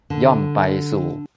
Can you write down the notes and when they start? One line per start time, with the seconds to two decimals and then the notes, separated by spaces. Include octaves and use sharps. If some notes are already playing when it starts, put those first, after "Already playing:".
0.10 D3